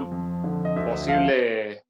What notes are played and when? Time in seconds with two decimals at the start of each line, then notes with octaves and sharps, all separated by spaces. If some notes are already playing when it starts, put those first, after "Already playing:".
Already playing: F2 F3
0.11 F2
0.44 D3
0.65 D#5
0.76 D2 E5
1.08 F3 F5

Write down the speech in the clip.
un posible